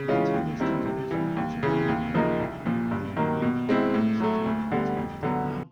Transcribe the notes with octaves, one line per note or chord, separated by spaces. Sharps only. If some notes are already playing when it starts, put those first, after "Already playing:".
Already playing: C#3
E3 G#3 C#4 F4
D#2
D#3 G3 C4 E4
C3
E3 G3
D#2
C#3 E3
D#2
C#3 F3 A#3 D#4
C2
A#2 F3
G2
D#3 F#3 A#3
B2
G#3 C4 E4
A2
F#3 A3
D2
D3 G3 B3
F2
D3 F#3 B3